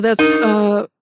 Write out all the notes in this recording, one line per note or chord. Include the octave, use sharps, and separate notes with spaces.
D#4 A#4